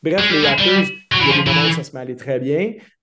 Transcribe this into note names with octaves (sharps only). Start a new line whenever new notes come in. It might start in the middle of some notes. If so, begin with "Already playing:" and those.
G#3
G3
G#3
G3
F#3
E3
F3
E3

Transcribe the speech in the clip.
Bref, les Raptors, il y a des moments où ça se met aller très bien,